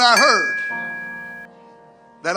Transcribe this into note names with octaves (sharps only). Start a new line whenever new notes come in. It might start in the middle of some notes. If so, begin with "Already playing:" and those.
G#6 D7